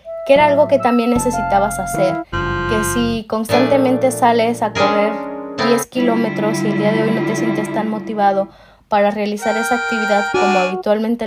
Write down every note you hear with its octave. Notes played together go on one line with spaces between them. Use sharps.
E5
A2 F#3
E6
F1 F2 A5
F5
D#3 E3 E4
F#1 G2 F3
A#2 F3 A3 D4 G#5
G#3 C#4 D4 G#4 A#4
C#3 A3 B3 C4
D3 G3 E4 F4
A#4 G5
D4 F#4 G#5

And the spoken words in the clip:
que era algo que también necesitabas hacer, que si constantemente sales a correr 10 kilómetros y el día de hoy no te sientes tan motivado para realizar esa actividad como habitualmente